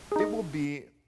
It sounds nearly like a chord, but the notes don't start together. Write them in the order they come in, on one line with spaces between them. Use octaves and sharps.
G#4 D#4 D#5